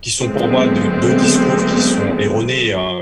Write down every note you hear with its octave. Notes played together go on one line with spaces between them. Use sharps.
D3 F#3 G#3 A3 B3 C4